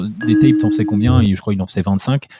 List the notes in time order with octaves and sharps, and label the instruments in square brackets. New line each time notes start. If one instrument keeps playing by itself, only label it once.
[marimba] D#4 G#6
[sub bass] F#2